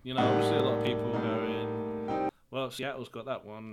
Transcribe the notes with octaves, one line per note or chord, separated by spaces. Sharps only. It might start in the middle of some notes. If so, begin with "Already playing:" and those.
A2 G3 A#3 D#4 F#5
A2 G3 A#3 D#4
C3 G3 C4 D#4 G5